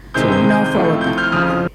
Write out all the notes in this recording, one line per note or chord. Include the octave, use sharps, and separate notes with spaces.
C3 D#3 G#3 C4 G6
G6
G6
G6
A2 F3 A3 C4
G6
G6
F6 G6
F2 C#3 F3 D#6 F6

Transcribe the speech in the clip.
Sí. no fue a votar.